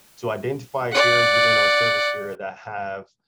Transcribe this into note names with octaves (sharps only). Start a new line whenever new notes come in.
D5 F#5